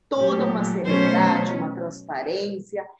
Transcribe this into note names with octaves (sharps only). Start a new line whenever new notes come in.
A#2 F#3 A3 G4
B2 F#3 A3 C#4 C5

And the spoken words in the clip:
toda uma seriedade, uma transparência,